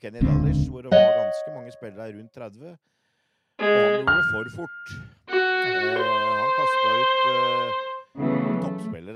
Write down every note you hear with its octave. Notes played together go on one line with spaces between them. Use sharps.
D#1 C#2 D3 C4
C#5 D#5 F#5
G#3
F6
F#4
C5
C#3 E3 F#3 A3 B3
A3